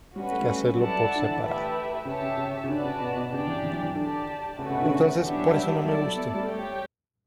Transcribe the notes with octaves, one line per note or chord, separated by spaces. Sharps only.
G3 C#4 F#4 B4
A3
G3
A3
F#3
G3 E4 A4 D5 F#5 A5
D3
E3
A3 E4 G4 B4 E5
C#3 G4 C#5 E5 A5
C#3
C#3
C#3
D3 F#4 B4 D5 A5
C#3
B2
B2
C#3 D4 G4 D5 G5
E3
E3
F#3
E3
D3 G4 D5 A5
C#3 A3 C#4 F#4 B4
C#3
B2
D3
C#3
E3 B3 D4 G4 C#5 E5
F#3
G3
G3
F#3 E4 A4 D5 A5
B3
A3
G3
A3 G4 C#5 G5